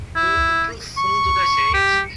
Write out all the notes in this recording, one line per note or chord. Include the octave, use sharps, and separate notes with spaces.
E4
C#6
G4